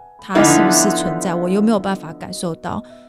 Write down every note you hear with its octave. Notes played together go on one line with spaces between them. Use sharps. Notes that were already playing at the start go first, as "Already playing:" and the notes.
D3 F3 B3 D#4 E4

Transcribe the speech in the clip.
他是不是存在，我又没有办法感受到。